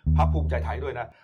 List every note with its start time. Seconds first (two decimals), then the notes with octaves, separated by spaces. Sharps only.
0.06 D#2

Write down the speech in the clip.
พรรคภูมิใจไทยด้วยนะ